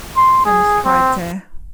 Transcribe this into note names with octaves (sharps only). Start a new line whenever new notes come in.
C6
G#4
C4